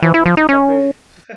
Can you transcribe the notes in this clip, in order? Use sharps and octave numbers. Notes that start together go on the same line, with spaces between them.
E3
E4
F3
D#4
C#4